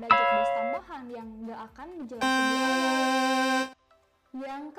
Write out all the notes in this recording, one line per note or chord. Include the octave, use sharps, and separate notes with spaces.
C#5 F5 B5 E6
C4 C5 G5